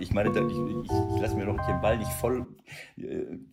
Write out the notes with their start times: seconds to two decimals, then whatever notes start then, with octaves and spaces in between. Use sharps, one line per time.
0.25 D3 A#3 F4 B4 C#6
0.89 F#2 A2 E4 G4 F#5 A5
1.58 E2 C3 D#5 G5 C6 G6